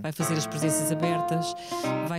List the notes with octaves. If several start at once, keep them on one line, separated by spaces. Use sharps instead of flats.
A2 F3 A3
D#4
F4
F4
C3 G3 D#4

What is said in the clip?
vai fazer as presenças abertas, vai